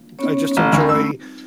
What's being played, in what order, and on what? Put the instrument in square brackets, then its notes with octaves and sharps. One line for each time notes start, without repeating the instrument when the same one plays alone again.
[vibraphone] B3 C#4 C#5
[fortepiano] A1
[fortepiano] D2 [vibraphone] A3 C#4 B5
[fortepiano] E6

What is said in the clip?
I just enjoy